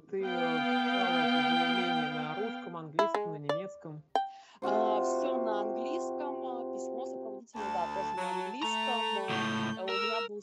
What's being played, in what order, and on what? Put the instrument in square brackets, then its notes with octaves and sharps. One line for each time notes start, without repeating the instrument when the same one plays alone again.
[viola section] B3 F5 G5
[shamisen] E4
G#3
D5
G5
[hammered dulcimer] C3 F4 F#4 C5
[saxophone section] D2 [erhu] A5
[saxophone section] F#3
[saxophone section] A3 [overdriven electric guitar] A#5
[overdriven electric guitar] C#2 A2 [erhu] G6
[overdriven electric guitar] A#4 [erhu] E6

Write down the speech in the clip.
Ты писала это заявление на русском, английском, на немецком? Uh, все на английском, а, письмо сопроводительное, да, тоже на английском. Uh, у меня был